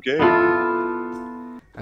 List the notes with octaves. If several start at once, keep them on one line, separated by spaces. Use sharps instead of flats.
B3 E4 F4 A4